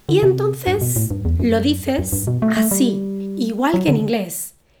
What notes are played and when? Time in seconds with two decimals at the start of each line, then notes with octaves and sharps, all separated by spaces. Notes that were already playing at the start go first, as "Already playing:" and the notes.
0.09 D3
0.23 C3
0.67 G2
0.81 B2
0.96 A2
1.11 G2
1.25 E2
1.40 F#2
1.98 F#2
2.12 G2
2.27 B2
2.42 A3
2.57 A3
2.71 G3
3.74 F#3
3.88 D3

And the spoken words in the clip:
Y entonces lo dices así, igual que en inglés.